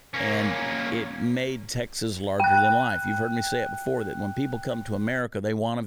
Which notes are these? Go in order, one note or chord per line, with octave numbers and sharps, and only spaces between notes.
A#3 C#4
G5 F#6